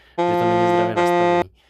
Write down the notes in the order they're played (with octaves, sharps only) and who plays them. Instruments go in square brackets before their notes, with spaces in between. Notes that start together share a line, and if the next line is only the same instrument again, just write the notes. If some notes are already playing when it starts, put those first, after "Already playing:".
[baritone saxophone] F3
F3